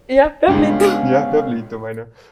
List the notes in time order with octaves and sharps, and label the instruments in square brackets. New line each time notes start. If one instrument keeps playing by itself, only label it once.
[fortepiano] C#2 G2 [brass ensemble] B3 C#4 F5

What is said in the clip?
jah, peab liituma. jah, peab liituma, onju.